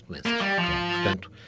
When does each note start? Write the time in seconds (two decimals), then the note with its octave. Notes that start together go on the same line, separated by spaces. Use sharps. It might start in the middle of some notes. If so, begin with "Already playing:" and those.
0.26 A#3
0.41 G3
0.58 F3